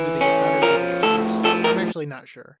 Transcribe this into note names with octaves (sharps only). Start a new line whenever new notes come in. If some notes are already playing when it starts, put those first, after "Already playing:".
Already playing: E3
C#4
F3 A#4
A2 A4
F3 A4
A#4